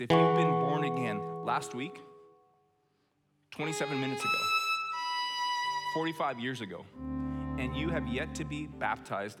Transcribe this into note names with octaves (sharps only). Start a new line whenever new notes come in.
E3 G#4 F#5 C#6
G#4
E6
B5
D2 C4